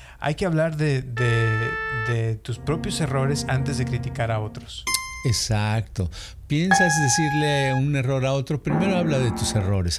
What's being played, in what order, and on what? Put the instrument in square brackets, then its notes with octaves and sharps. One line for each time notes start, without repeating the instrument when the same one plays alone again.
[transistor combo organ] A4
[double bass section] E2 C3 A#3
[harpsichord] C6
[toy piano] G5 [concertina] G#5 [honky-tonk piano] G#6
[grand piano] A#1 F2 A2 F3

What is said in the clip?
Hay que hablar de, de, de tus propios errores antes de criticar a otros. Exacto. Piensas decirle un error a otro, primero habla de tus errores.